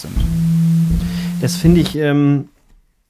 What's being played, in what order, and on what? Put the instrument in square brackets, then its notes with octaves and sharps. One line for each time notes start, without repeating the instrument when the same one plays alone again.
[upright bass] E3
F3
F#3